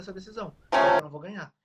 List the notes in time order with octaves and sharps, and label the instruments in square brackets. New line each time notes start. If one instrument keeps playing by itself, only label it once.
[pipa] C3 F3 A3 C#4